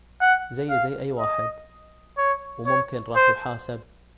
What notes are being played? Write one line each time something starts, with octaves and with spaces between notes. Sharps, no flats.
F#5
F5
D#5
C#5
C#5
C5